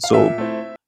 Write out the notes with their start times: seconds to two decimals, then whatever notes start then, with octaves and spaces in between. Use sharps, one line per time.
0.04 F5
0.14 A#2 E5
0.38 A3 C4 E4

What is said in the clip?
So